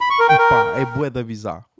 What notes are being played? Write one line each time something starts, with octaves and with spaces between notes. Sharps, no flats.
B5
C#6
A#4
G5
A#4